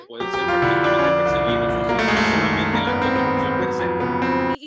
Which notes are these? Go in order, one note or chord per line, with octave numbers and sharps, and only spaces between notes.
F#3 G4
G4
F2
F4
D3 E4
F2 D4
C#4
F3 D4
C2
A#2
C2
F#3 A#3
A3
F#2 G#3
A3
D#3
F#2
G3 A#3
B3
G#2
C4
D#3 B3
G#2
F#3
F2
C#3 B3
F2 C4